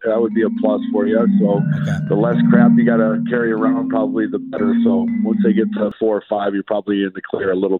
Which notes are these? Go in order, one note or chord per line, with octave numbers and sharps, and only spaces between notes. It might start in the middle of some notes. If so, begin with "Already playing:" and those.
G#3
A#3
C4
A#3
A#3
G#3
G3
F3
D#3
D3
D#3
D#3
F3
A#3
G3
A#3
C4
A#3
G#3
G3